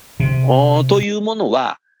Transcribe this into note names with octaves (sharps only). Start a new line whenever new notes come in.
C3